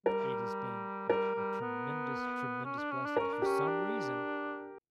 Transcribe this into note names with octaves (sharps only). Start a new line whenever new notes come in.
G3 A#4
G3 A#4
G3
B3
C#4
D4
C#4
D4
A#4
C#4
D4
C#4 G4
D4